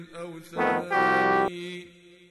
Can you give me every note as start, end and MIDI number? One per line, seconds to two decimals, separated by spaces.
0.56 0.78 41
0.56 0.78 51
0.56 0.78 57
0.56 0.78 59
0.92 1.46 36
0.92 1.46 55
0.92 1.46 66
0.92 1.46 67